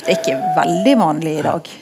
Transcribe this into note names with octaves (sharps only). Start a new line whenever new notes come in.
E5
E5
F#5
F5
E5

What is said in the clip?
Det er ikke veldig vanlig i dag.